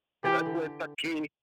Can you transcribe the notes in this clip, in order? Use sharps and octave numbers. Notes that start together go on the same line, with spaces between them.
E3 G4
D3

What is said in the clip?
se dan cuenta que